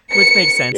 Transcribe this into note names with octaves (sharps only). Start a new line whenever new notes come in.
C#7